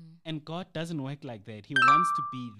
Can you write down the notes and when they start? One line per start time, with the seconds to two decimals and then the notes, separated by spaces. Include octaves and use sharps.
1.76 G6
1.82 E6
1.88 D6